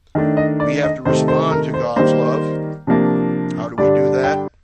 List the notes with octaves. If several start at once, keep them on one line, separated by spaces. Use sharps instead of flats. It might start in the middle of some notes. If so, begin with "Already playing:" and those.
D#3 A3 D4
D#5
D5
D#5
C3 D#3 A3 C5
C5
A#4
C5
D#3 G3 A#3 C5
C3 F3 A#3 D4
G2 D3 G3 D4 D5
G5